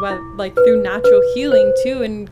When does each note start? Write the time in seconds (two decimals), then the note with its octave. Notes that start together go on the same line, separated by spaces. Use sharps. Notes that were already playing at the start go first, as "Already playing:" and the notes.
Already playing: D6
0.10 E4
0.57 B4
1.04 B4
1.52 C5